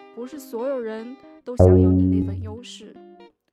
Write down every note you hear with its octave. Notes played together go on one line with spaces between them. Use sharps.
F#2